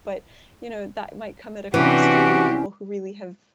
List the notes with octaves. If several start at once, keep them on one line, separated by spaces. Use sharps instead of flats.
C3 E3 C#4 D4 F#4 G4